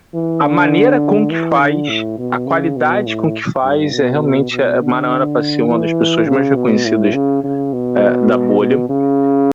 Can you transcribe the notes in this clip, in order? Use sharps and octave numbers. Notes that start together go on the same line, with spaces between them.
E3
D3
E3
D3
A2
B2
C#3
B2
A2
G2
B2
B2
D3
E3
C#3
B2
A2
C#3
C#3
B2
B2
C#3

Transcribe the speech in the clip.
A maneira com que faz, a qualidade com que faz, é realmente é, Maranhão para ser uma das pessoas mais reconhecidas é, da bolha.